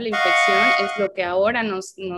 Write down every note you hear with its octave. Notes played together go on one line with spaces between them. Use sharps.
D#5 F5 F#5 C#6